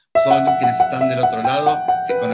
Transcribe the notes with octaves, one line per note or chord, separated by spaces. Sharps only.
E5
F#5
F#5
F#5
F#5
E5
F#5
G5
F#5
F#5
B4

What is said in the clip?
son quienes están del otro lado, que con